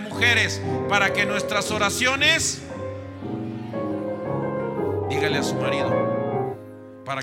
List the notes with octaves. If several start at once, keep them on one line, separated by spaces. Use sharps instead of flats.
G2 G3
E2 C3 E3 G4
C5
A#4
C5
C#5
E2 C3 G3 C5
C#5
C5
A#4
F2 C3 E3 G#4
E2 C#3 G3
G2 G3 C5
C2 A#2 G#3
G#2 E3 G3 C#5
C5
C5
C#2 C#3 E3 C#5
C5
A#4
G2 E3 G3 G#4
G#4
G4
G#4
C2 C3 F3 G#3 A#4
C5
C#5
C2 A#2 F3 G#3 C5
C#5
C5
G#4
G#4
C3 G3 G4